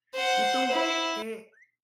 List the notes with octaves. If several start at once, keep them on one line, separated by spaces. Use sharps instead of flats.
C5 F#5
E4